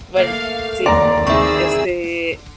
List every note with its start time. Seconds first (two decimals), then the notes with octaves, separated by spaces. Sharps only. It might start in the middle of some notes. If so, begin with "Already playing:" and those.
0.16 A3 A#3 F5
0.86 D#2 D5 A#5 C6
1.27 D#3 E3 C4 G#4 E5 C#6 E6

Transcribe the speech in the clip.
Bueno, sí. Este,